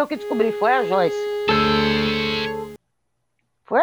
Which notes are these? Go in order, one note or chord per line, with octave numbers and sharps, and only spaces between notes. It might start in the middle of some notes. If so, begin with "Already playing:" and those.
G#4
D2 A4 C5 C#5 A5 E6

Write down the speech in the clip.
eu que descobri, foi a Joyce. Foi